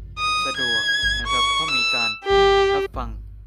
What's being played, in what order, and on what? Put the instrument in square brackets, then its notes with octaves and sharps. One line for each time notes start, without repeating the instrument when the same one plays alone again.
[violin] D#6
G#6
C#6
E6
G4